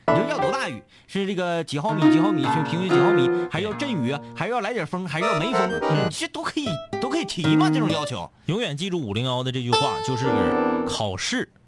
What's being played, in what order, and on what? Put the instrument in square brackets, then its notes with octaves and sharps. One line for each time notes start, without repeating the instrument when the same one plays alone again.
[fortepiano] E3 D4 A4 E5 B5
G4 C5
[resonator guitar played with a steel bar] D#3 A3
D#4 F4
A#2 C#3 A5
D#3 F3 F#3 B3 F4
A#2
[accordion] A#4 D5 E5 D6 D#6
E4
A4 A#4 C5 E5 F#5
E2 D#3 A#3 G6
C#4 D#4 G4 A#4 B4
D3 D#3 G3 G#3 D4 F#6
[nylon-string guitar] E5
G4
D#3
D5
[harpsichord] A4 A5
[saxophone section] E2 D4 [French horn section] B3 C4 [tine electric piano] A#4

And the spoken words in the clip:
你说要多大雨？是这个几毫米、几毫米，平平均几毫米？还是要阵雨啊？还是要来点风？还是要没风？嗯你这都可以，都可以提嘛，这种要求。永远记住五零幺的这句话，就是个考试